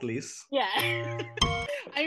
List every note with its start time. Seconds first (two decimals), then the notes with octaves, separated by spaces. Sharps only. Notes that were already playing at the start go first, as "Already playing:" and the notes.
0.80 A#2
1.42 A#4 F5 C6 C#6